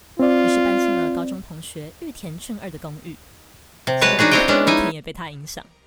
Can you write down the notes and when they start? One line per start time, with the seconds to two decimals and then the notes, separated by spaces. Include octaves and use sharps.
0.19 C4 F4 D5
3.87 C3
4.01 G#3 F#4 B4 C#5 A5
4.19 D4 D#4 F#4 G#4
4.31 C4 D4 E4 C#5 D#5 G5
4.48 G#3 B3 C#4 D4
4.67 D#4 E4 G#5